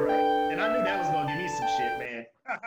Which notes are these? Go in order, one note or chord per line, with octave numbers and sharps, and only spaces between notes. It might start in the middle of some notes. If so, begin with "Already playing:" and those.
Already playing: D4 A4 B4
G5
G5
E5
A5
G5
A5
A5
G5
G5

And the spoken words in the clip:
right. And I knew that was gonna give me some shit, man.